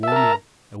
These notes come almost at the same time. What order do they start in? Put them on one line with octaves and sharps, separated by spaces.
E5 A5 A#4 A#5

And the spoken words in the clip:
homem é o